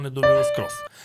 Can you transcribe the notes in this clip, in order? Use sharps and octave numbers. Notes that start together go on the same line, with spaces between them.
D5